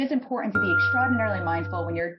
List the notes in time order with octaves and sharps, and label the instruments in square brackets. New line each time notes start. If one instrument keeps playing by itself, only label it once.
[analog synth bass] G2 [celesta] F6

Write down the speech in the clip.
is important to be extraordinarily mindful when you're